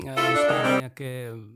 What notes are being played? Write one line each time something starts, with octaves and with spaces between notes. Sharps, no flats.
E4 F4 A4
D4
D3 D#3 G#3 D#4
G3 C4